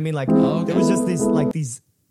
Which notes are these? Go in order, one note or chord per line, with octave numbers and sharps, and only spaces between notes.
E3 G#3 C4 F4
G#3 B3 E4 A4
G#3 B3 E4 A4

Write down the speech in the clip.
mean? Like, Oh, okay. there was just these like these